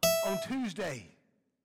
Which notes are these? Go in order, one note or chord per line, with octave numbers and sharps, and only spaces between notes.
E5